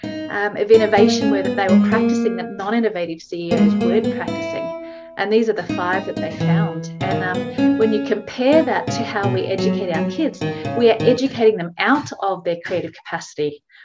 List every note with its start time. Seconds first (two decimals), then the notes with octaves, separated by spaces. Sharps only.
0.03 D#4
0.74 E4
0.97 A#3
1.21 C#4
1.45 B3
1.69 G#3
1.92 A#3
3.51 A#3
3.57 G#3
3.81 A#3
4.04 B3
4.28 E4
5.69 D#4
5.93 D#4
6.16 D#4
6.40 E3
7.01 C#3
7.11 D#3
7.34 B3
7.58 C#4
7.81 C#4
8.52 B3
8.87 C#3
9.23 B2
9.58 F#3
9.94 F#3
10.41 D#3
10.65 C#3
11.00 D#3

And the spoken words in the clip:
um, of innovation were that they were practicing that non innovative CEOs weren't practicing. And these are the five that they found. And um, when you compare that to how we educate our kids, we are educating them out of their creative capacity,